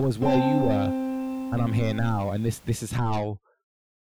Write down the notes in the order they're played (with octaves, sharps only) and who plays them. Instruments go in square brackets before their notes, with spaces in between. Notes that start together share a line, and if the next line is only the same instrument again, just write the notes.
[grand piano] C4 C5 G5 A5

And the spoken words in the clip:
was where you were, and I'm here now, and this this is how